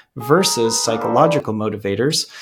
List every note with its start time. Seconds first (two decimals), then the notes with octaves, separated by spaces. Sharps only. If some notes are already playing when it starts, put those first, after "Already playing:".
0.20 G#4
0.37 A#5
0.64 B4
0.87 A2 D3 A#3 A#4
1.00 G3 A4 C5 B5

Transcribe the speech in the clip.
versus psychological motivators,